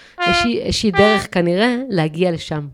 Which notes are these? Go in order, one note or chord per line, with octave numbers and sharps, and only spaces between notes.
F4
G4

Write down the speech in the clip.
איזושהי, דרך כנראה להגיע לשם.